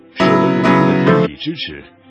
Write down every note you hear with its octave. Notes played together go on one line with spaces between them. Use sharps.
C#3 F#3 B3 E4
C#3 F#3 B3 E4
D3 F3 A3